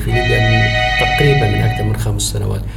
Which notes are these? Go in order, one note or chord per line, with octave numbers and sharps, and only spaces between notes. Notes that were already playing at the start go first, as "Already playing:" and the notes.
D#5 F#5 B6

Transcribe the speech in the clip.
في ليبيا من تقريبا من أكثر من خمس سنوات.